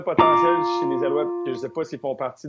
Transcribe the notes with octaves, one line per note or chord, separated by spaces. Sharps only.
F4 A#5 D6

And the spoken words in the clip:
potentiels chez les Alouettes, que je ne sais pas s'ils font partie